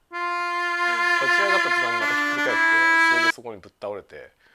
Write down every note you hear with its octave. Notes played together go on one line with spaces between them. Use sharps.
F4
D4
D4
E4